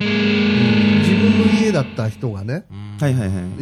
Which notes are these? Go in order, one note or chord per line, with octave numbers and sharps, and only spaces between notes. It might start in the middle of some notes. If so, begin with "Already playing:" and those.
G#3 A#3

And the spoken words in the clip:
うん自分の家だった人がね、うんはいはいはい。